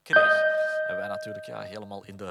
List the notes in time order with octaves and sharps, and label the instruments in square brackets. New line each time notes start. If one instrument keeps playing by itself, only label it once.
[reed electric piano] D#5 G6